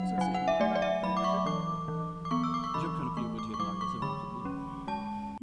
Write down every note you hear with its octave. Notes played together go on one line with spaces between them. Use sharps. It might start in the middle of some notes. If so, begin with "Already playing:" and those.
Already playing: F#3 F#5
F#3 G#5
F#5
E5
A3 D5
D5
E5
F#3 B5
D6
C#6
E3 D6
E3
D6
B3 C#6
E6
D6
C#6
E3 B5
A3 C#6
D6
C#6
F#3 D6
C#6
D3 B5
C#4
G#3 A5